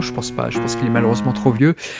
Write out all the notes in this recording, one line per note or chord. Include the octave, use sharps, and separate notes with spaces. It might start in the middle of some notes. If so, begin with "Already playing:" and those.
Already playing: B2
A#2
G#2